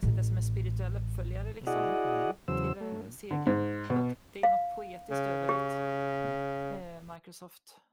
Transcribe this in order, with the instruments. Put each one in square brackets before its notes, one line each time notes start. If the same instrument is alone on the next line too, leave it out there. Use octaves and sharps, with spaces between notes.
[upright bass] A1
[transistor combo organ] E4 F#4 G#4 D5 D#5 F#5
E2 C#3 F#3 C5 E6
A3
[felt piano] D3
G#2
B2
[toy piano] F5
[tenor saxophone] C#3
[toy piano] G4